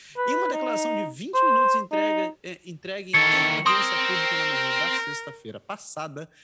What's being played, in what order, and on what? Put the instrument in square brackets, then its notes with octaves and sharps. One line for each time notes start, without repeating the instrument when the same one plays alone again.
[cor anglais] B4
D#4
C5
D#4
[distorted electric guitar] D#3 E3 [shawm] A4 [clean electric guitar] C#5
[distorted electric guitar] C4 [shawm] A#4 [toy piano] C6 D#6